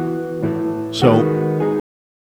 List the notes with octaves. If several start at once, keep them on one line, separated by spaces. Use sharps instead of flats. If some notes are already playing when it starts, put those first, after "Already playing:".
Already playing: E3 B3 F#4
A2 E3 A3
D#3 G#3 B3 F#4
G#3 D#4 G#4